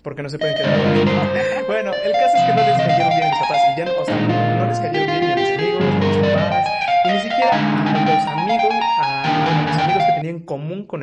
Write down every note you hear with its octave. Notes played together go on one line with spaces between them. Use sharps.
D#5
D#5
G2 D3 G#3 D4 D5
A#4
F4
A#4
C5
D5
F5
C3 F3 F5
F5
D#5
F5
G5
F5
G5
A#5
G#5
F5
C5
A#2 G#3 D4 D#4
F4
G4
F4
F4
G4
G#4
G2 D3 F3 G#4
A#4
D5
D#5
G5
G#5
G5
F5
F5
D#5
F5
A#5
D3 G#3 D#4 G#5
G#5
G5
G5
A#5
G#5
F5
G5
G#5
A#5
G#5
D#3 A#3 D4 G5
G#5
G#5
G5
G5
F5